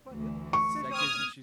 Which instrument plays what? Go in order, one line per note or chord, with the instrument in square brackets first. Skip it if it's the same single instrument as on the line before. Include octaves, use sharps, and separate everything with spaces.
[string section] D2 E3
[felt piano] C#6
[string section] D#6 F6 G#6